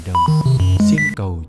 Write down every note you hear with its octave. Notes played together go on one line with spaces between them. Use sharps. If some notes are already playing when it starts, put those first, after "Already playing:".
B5
D#3
C3
F#2
G#3
B6